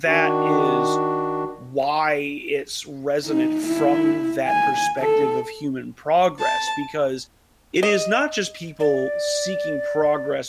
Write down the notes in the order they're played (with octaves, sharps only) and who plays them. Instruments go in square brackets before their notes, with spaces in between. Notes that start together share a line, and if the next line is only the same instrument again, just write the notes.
[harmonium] D#3 D4 F#4
[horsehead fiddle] D#4
E4
G#5
A4
[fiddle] A5
[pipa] D#5
[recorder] D5